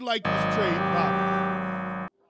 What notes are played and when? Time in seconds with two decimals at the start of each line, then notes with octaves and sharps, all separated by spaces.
0.25 G#1 F#3 D#5
0.77 G4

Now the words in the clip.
like this trade, Bobby?